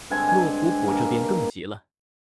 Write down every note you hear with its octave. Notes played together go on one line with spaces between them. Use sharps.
G2 D3 G#3 C4 G#5
G#5
G2 D#3 A#3 D4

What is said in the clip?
洛普普这边更急了。